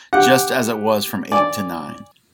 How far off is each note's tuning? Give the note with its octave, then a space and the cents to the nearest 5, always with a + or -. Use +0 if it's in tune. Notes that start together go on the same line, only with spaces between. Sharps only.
G4 +0 F#5 +0
D5 -5 G#5 -15